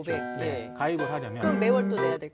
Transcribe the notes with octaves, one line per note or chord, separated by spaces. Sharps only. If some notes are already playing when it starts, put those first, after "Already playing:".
B2 G5
F4 B4 C5 G5
G3 G#3 A#3 C5
C3 G4 A#4 B4 E5 B5